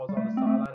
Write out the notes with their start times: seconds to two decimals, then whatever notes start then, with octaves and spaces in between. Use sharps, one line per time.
0.09 G3
0.17 A3
0.37 C4
0.47 A3